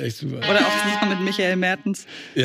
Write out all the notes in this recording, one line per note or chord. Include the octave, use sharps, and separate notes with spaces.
G#3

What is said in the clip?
Echt super. Oder auch zusammen mit Michael Mertens, Ja.